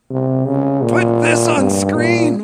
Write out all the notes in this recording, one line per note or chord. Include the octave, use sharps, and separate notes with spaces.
C3
C#3
A#2
G2
A#2